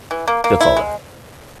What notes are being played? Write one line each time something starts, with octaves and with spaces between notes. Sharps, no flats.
E3
A#3
A#3
E4
G#3